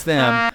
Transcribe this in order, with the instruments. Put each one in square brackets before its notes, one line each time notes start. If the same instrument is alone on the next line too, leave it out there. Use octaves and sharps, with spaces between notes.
[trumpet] A#3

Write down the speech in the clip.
them,